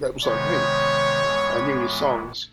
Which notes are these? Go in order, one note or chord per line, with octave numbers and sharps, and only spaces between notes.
C3 D#3 G#3 B3 C#5
A2 E3 G#3 B3